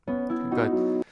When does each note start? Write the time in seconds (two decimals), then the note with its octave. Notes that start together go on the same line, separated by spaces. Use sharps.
0.07 B3 C#4
0.29 C#4 E4
0.51 D#4 F#4
0.72 F#3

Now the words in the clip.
그러니까